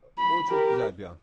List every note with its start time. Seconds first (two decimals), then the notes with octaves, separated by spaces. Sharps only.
0.18 B5
0.49 G4 A#4